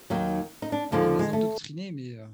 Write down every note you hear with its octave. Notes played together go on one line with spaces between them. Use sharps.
D#2 D#3 F#3
D#4
D4
D#2 D3 F3 G#3
G#3
A3